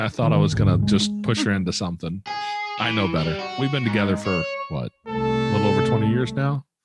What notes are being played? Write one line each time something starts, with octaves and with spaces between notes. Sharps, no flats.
D#3 A#3
D#1 C2 G#2 D3
G#3
G#4
E3
G3
F#4
G#2
C#5
C2 A3 A4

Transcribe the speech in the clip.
I thought I was gonna just push her into something. I know better. We've been together for what, a little over twenty years now.